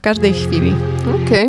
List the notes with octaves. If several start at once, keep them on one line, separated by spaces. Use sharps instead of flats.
F2 C3 F3 G#4
G4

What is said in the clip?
każdej chwili. Okej.